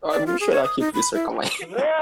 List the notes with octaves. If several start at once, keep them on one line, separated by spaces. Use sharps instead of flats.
D5
F4
G#4
C#5
D#6
D#4
B5
E4